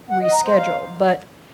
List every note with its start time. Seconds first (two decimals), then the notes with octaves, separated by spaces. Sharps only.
0.10 F#5
0.22 D#5
0.33 A#5
0.45 C5
0.56 F5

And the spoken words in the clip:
reschedule. But